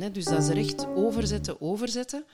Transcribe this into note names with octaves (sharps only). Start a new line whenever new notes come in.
D3 D4 G4
C#4
D2